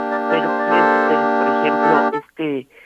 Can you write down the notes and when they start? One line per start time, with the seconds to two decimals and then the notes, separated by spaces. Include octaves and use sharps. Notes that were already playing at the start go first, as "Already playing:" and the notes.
Already playing: A#3 D4 G4
0.11 A#4 D5
0.29 A#4 D5
0.48 C5
0.59 D5
0.70 A4 C5
1.82 A4
1.94 A#4
2.12 A4